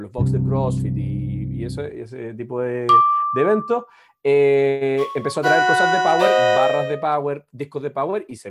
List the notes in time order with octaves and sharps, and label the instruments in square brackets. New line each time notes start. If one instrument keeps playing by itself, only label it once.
[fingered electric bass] C2 G2 C3 F3
[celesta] D6
[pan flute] C#6
[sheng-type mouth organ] F#4 B5 [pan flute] F#6
[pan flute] C5 [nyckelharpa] D#5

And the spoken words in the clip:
los box de CrossFit y, y ese, tipo de, de eventos, eh, empezó a traer cosas de Power, barras de Power, discos de Power y se